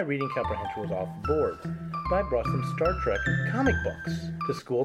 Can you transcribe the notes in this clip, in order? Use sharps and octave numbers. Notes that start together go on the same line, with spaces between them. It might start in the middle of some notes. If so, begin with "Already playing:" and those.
D6
C6
E2 A5
G5
E3
E2 E6
E3
D6
C2 C6
C3 E3 D6
C2 E6
G6
C3 E3 A6
E2 G6
E3
D6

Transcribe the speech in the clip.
reading comprehension was off the board. But I brought some Star Trek comic books to school